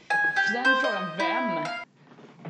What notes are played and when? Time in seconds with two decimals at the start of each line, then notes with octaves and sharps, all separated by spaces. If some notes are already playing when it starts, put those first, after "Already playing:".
0.10 G#5
0.36 G4
0.65 C5
0.84 D#5
1.20 E4
1.65 F5